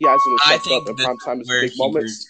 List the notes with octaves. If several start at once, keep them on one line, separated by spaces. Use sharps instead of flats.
C#6